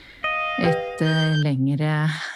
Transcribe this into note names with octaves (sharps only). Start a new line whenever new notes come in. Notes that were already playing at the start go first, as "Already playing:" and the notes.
D#5 F5
G4 B4 G5
G6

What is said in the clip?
et lengre